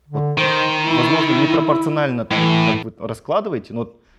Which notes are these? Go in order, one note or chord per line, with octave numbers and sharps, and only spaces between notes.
D3
D#3 C5
E4
A2 E3